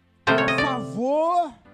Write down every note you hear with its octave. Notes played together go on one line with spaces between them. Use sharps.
C3 F3 A3 C5
C#5
D#5
D5